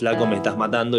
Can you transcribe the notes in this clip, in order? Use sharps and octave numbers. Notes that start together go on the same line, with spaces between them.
E3
B3
E4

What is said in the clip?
flaco, me estás matando.